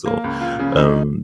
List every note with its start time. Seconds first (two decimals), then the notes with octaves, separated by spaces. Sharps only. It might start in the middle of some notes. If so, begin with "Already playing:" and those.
0.06 A#3
0.24 C#2
0.41 F4
0.59 C#3
0.77 D#4